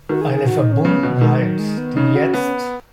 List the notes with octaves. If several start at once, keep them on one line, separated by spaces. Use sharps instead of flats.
D#3 F#4
G#4
G#4
F#4
D#4
C#4
C#3 B3
B2 B3
D#3 G#3
F#3
G#3
B3
C#3 D#4
F#4
B3 C#4